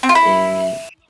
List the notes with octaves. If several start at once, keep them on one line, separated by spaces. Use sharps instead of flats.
C4
F4
E4